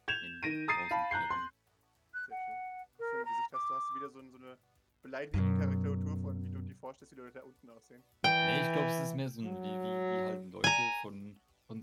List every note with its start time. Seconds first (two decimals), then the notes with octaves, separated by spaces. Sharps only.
0.08 G6 G#6 E7 F7
0.43 D#3 A#6 D7 D#7
0.68 A#5 D#6 A6 C7 D#7
0.91 F5 A5 B5
1.11 A#5 F#6 G6 C7
1.30 C6 F#6
2.14 F#6
2.30 F#5
2.99 A#4
3.25 A#5
3.53 D6
5.34 F#2 B2
8.24 E3 G5
9.42 F#3
10.64 G#5 A#5